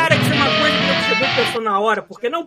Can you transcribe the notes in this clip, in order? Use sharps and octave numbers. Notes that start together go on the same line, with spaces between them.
B1 G#2
C#3 A#3
A3 D#5
F#3 E4
A4
F4 G4